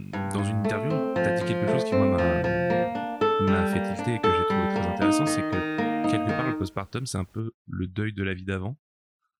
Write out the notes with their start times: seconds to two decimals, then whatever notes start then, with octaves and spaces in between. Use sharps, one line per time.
0.13 G2
0.38 G2
0.64 A3
0.90 C4
1.16 F3
1.41 F3
1.67 A3
1.92 C4
2.18 F3
2.44 F3
2.70 A#3
2.95 D4
3.21 A4
3.47 G3
3.72 A#3
3.99 D4
4.24 A4
4.50 G3
4.76 A#3
5.02 D#4
5.27 D#3
5.52 D#3
5.78 A#3
6.04 D#4
6.29 D#3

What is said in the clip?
dans une interview, t'as dit quelque chose qui moi m'a m'a fait tilter et que j'ai trouvé très intéressant, c'est que quelque part le postpartum c'est un peu le deuil de la vie d'avant.